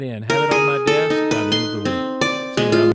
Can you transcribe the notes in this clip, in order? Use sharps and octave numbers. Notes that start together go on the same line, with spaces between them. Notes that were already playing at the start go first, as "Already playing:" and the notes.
A#4
G#4
A4
D#4
B4
C6
C4
D5
G#3
F4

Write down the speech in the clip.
in. Have it on my desk by the end of the week. See you around the